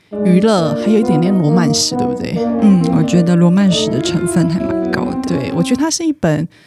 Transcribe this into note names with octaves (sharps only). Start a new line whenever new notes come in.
G#3 D4
A#3 D4
F4
B3 F4
D#4
A#3
B3
A#3 D4
C#4
C4
C4
A#3 C4
D4
D4
A3 D#4
E4
F4
F4
E4
E4
E4
F#3 E4
B3
C4
C#4
C4